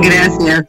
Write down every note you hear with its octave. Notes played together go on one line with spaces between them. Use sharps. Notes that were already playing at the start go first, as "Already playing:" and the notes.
Already playing: A1 A2 F#3 A3 B5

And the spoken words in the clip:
gracias,